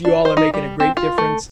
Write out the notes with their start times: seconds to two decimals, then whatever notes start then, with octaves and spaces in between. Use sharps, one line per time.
0.05 D4
0.25 C5
0.37 D#4
0.54 G3
0.80 C4
0.97 F4
1.18 A3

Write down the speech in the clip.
You all are making a great difference.